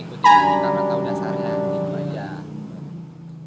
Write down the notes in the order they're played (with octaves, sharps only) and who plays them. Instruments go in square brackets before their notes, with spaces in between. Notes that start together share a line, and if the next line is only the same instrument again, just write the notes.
[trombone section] F#2 G3 D4 [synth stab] G#5 A#5 B5